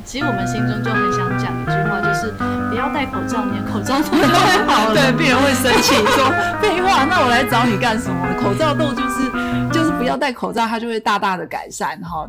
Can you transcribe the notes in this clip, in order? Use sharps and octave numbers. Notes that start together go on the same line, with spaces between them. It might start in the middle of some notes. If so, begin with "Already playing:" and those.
B2 F4
B2
B2
B2
G4
B3 G#4
B2
B2 G4
B2
D#3 F4
G#3 F4
D#3 F4
G2
G2 B3
G2
B3 C4
G2
G#2 C4
B3
G#2
G#2
G3 D4
G3
C3 D#4
G3
D#4
B3 D4
G#3
D#3 B3
G#3
G2 C4
B3
D3 B4
G2
G#2 G#4
G#2
F4
G#2
D#4
G3
B3 D#4
G#2 G4
G#2 G#4
G#2 G#4
C3 B4
C3
F2
C3
B3 G#4
B2
B2
B3
B3 G4
B3
B3 F4
B2
F3 D4
F3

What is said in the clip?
其实我们心中就很想讲一句话，就是不要戴口罩，你的口罩。好了，对，病人会生气说 废话，那我来找你干什么？口罩痘就是就是不要戴口罩，它就会大大的改善哈。